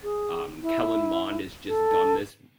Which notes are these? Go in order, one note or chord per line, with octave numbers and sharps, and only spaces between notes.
G#4
E4
A4